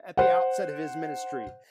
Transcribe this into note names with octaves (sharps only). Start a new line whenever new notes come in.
C5 F#5